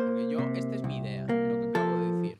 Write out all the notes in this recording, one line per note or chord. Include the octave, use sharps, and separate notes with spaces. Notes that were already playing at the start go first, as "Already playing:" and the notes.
Already playing: A#3 C5
C3
C2
A#3
F3 A4